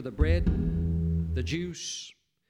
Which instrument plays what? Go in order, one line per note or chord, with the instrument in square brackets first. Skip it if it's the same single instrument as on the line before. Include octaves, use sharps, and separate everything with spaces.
[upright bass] E2
E2